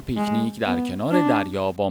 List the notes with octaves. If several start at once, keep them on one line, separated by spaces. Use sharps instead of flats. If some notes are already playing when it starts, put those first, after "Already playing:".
G#3
B3
D4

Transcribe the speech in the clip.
پیکنیک در کنار دریا با